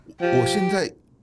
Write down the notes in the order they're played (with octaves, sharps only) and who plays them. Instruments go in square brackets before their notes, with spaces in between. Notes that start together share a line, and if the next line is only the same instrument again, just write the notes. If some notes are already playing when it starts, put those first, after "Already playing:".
[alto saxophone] F3 [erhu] G4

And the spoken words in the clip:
我现在，